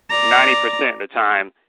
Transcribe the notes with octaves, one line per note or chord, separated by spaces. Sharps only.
D5 A#5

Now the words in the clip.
Ninety percent of the time,